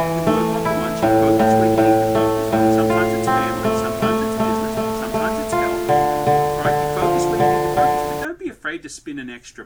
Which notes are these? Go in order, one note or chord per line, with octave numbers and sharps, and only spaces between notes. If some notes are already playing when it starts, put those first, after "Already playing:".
Already playing: E3
A3
E4
A2
A2
A2
A3
A2
F4
C4
A3
A3
A3
A3
A3
F4
D3
D3
D3
F3
D3
D3